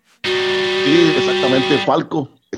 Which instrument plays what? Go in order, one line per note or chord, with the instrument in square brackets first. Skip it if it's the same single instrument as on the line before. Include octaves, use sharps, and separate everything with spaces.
[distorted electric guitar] G3 D#4 [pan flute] F#4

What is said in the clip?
Sí, exactamente, Falco.